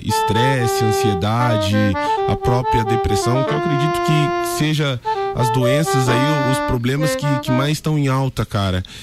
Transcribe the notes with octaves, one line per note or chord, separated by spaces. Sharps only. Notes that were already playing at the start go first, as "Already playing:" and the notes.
A4
A4
G4
D4
D#4
C4
D4
A4
G4
G4
A4
G4
G4
F4
D#4
A3 D4 F4
A4
G4
A4
D5
G4
F3 A3 D4
C4
D4
D#4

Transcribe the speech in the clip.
Estresse, ansiedade, a própria depressão, que eu acredito que seja as doenças aí, os problemas que, que mais estão em alta, cara.